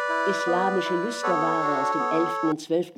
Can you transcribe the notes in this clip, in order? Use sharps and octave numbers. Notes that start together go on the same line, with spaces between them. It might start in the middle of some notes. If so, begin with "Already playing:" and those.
Already playing: B4 D5
E4
B3
E4
B3 A4 C#5
D4 F#4
B3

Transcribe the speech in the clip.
islamische Lüsterware aus dem 11. und 12.